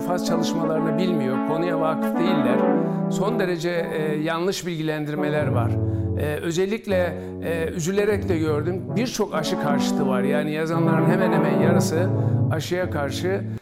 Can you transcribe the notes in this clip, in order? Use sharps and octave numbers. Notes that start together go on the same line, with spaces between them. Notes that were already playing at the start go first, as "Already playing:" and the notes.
Already playing: A3 C#4
B3 D4
A3 C#4
A3 C#4
A3 C#4
A3 C#4
A3 C#4
B3 D4
A3 C#4
A3 C#4
G3 B3
F#3 A3
E3 G3
E3 G3
E3 G3
D3 F#3
G2 B2
F#2 A2
F#2
E2
F#2
E2 G2
F#2 A2
G2 B2
C#3 E3
F#3 A3
A3 C#4
A3 C#4
G3 B3
C#3 E3
E3 G3
E3 G3
F#3 A3
F#3 A3
E3 G3
F#3 A3
A2 C#3
A2 C#3
A2 C#3
G2 B2
F#2 A2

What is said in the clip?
faz çalışmalarını bilmiyor, konuya vakıf değiller. Son derece e, yanlış bilgilendirmeler var. Ee, özellikle e, üzülerek de gördüm birçok aşı karşıtı var. Yani yazanların hemen hemen yarısı aşıya karşı